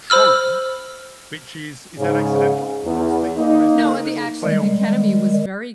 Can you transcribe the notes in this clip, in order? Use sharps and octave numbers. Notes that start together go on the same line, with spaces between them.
C5 B5 E6 F6
G#2 C#3
E2
A#3 D#4
D#3 G3 G#3